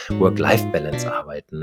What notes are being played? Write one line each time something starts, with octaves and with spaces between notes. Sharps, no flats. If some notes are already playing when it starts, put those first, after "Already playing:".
G#2 F#3
F4
B2 D4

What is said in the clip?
Work-Life-Balance arbeiten.